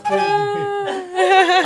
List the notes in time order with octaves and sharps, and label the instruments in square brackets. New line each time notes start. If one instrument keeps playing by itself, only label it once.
[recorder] G#5
D5
G#5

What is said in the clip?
coisas de...